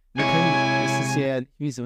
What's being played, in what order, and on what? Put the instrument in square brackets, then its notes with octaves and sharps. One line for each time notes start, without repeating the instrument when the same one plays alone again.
[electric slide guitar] C3 G#3 [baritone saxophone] E4 [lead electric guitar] C#5 [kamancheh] G#5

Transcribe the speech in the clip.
Wir können, ist es ja, wieso?